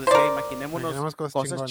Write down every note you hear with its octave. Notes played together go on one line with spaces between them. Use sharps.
A#4 C5 D5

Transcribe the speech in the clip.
decía, imaginémonos cosas cosas chingonas.